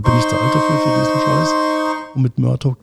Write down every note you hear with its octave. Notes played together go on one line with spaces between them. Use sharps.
D#4 C5 C6 C#6